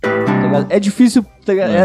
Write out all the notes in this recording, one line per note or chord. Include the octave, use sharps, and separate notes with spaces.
A2 G4 B4
C3 G3 D4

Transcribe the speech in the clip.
Tá ligado? É difícil, tá ligado?